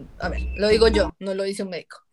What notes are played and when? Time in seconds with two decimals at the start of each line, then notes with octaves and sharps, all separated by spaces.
0.23 B1
0.38 E7
0.56 D#7
0.71 B1
0.94 D#4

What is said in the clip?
a ver, lo digo yo, no lo dice un médico.